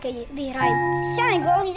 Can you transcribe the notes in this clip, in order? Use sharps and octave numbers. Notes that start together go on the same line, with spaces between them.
C#3 F4 G#5 B5 A#6
G5